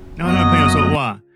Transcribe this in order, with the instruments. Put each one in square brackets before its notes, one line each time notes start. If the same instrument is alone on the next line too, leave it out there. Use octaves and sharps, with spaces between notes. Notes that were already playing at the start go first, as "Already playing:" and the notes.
[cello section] F#2 [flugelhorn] F#3 [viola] A#3 D#5 [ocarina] B3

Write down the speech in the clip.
然后他的朋友说：“哇，